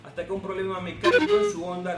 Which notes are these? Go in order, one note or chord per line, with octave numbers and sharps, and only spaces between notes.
F4
B4
D#4
G#4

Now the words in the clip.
hasta que un problema mecánico en su Honda